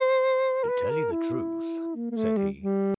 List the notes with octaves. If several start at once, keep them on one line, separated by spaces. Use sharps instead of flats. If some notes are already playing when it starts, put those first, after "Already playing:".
Already playing: C5
A#4
B4
A#4
E4
A#3
A#3
A3
G3
G3